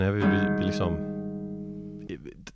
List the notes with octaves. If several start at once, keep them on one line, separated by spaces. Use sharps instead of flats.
G#2 D#3 G3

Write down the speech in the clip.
Jag vill, vill liksom eh,